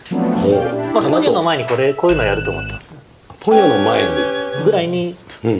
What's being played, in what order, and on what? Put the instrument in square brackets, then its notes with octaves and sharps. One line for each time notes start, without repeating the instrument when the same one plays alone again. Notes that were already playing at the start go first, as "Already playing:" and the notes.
[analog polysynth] F3 F#3 A3 B3 C4 D4
C#4 D5 F5 G5
D4 E4 G4
E5
G#1 F#6 E7
[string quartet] C#4 G4 G#6 [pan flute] B4 [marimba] G5